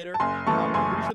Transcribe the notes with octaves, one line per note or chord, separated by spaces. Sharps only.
A5
F#1 G#5 C6
F#2 E3 A3 A5 C#6
F#1 G#5 C6